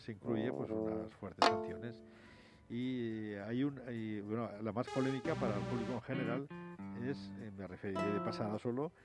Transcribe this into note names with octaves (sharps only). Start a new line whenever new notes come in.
C#2
A2
A3 E4 F4
G#4
B1 G3
D#3 F#3 C#4
F3
G2
F3 E4 E5